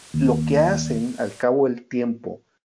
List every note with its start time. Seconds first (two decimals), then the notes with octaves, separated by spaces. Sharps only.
0.14 D#2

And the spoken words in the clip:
lo que hacen al cabo del tiempo